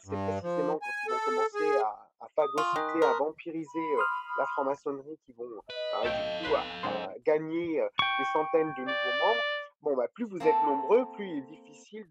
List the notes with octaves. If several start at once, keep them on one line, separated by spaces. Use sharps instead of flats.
G2
F3
G#5
A4
G#4
D#6
F4 G#5 C6 C#6
D#3 G#5 D#6 F#6
B6
A#4 A5 C6
B5
C6 D#6 F6
B4 D#5
B1 A3 A4 F5 G5
B1 B4 C6
G#2 C#3 C5
G5 C#6
D5
A#3 C4 A4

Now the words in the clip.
c'est précisément quand ils vont commencer à, à phagocyter, à vampiriser euh, la franc-maçonnerie, qui vont euh, du coup gagner des centaines de nouveaux membres. Bon, bah, plus vous êtes nombreux, plus il est difficile